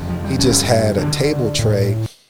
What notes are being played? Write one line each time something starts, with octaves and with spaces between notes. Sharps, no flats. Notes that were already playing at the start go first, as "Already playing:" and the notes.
Already playing: F1 F2 D3
F3
G3
G1 G2 D3 C#4
D2 D3 D4
A2